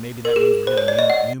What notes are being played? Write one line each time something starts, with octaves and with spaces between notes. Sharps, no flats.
A#4
G#4
C5
C#5
D5
D#5
F#5